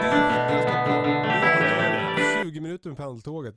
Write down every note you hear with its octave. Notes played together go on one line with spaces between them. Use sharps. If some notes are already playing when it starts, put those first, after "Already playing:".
Already playing: B2 A3 E4
D4
B2
D3
B3
D3
D3
A3
G4
E3 E4
A2 G4
A3 G4
G3
D5
D4 B4